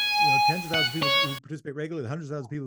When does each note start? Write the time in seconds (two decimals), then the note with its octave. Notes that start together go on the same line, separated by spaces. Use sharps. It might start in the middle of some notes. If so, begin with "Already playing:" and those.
Already playing: G#5
0.74 F#5
1.02 C#5